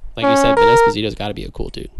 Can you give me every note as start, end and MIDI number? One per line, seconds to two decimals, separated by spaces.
0.23 0.52 61
0.57 0.88 70